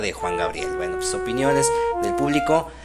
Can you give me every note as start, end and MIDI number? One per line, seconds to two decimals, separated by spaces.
0.20 0.47 69
0.58 1.40 66
1.43 1.91 70
1.93 2.25 65
2.31 2.54 77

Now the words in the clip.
de Juan Gabriel. Bueno, pues opiniones del público.